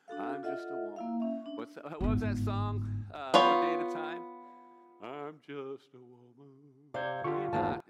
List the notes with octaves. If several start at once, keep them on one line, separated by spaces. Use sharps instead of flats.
D4 F#4 A4 F5
F4 A4 D#5 E5 F#5
A#3 E4 F5
C#4 E5
D4
G1 G#2
B3 F4 C#5 G5
C3 D5 F5 G6 G#6
D3 F4 G4 C#6
G#1 E2 A#3 C5 F5 A5